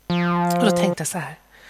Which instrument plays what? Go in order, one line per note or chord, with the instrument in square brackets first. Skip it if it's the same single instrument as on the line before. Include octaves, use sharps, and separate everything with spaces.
[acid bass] F3